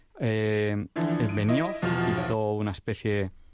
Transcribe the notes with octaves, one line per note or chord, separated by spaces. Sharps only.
D3 E3 F3
D7
E4 D#5
E2 B2 F3 F4 F6
B1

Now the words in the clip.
eh, Benioff hizo una especie